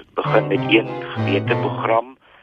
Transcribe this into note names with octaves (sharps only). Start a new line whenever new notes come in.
D3 C4 D#4 F#4
C3 C4 D#4 G4
F4 G#4 B4
A2 G4 B4 D#5 F#5
B2 C4 F4 A4